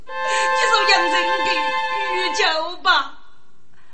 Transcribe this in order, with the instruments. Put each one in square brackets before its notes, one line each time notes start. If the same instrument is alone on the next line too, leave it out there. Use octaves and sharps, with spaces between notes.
[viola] C5 A5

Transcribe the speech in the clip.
你说养人的玉娇吧？